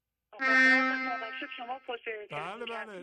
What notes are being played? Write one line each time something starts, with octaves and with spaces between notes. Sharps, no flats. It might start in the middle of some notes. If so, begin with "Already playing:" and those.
C4